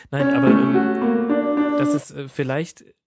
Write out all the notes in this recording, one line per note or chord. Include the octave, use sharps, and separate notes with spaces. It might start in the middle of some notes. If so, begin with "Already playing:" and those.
C#4
A3
F#4
A#3
D4
D4